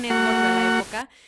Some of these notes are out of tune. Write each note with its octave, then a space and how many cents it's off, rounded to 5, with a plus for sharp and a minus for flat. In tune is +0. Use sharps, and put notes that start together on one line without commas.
A#3 -35 F#4 +15 F#5 +10